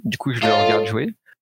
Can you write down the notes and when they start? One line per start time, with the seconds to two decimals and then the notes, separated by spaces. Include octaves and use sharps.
0.43 F4 A4 C#5 D#5